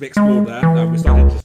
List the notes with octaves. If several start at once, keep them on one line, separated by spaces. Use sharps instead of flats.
G#3
E3
C#2